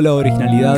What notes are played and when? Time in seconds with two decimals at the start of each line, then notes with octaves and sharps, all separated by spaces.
0.17 E5
0.23 A#2 F3 A#3 F5
0.45 F#5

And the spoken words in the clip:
la originalidad,